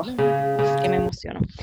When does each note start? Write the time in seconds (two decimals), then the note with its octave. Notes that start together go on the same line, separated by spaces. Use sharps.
0.18 C#3
0.59 C#3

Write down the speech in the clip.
oh, es que me emociono,